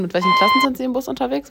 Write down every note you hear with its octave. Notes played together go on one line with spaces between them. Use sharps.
C6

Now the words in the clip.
Mit welchen Klassen sind Sie im Bus unterwegs?